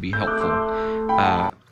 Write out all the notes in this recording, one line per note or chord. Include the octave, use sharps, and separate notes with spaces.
A3 E6 G6
D6 F#6
C6 E6
G5 B5
F#5 A5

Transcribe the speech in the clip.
be helpful uh,